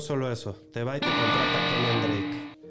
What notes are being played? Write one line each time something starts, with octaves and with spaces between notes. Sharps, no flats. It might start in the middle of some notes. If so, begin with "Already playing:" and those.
D4 A#4